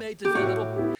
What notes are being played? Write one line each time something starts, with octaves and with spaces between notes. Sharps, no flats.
G4
A2 F#4
B3 E4 G4